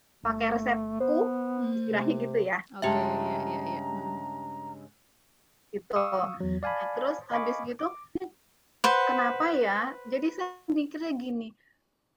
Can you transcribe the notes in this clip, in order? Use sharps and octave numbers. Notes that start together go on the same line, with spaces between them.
G1 A3
B3 C5
C3
G2 C#3 G#3 G4 E5 G5 A5 A#5
F5 C#6 D#6 E6
E2 F#3
D5 F5 G#5 A5 B5
D#5 F5 G#5 B5 C#6 D6
D6
B4 C5 F#5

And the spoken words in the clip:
pakai resepku, mm-hmm. istilahnya gitu ya. Oke, okay, iya iya iya. Mm-hmm gitu. Hmm. Nah, terus habis gitu kenapa ya? Jadi saya mikirnya gini.